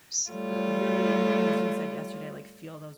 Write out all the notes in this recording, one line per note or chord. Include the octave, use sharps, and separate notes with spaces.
G3 A3 F4 C#5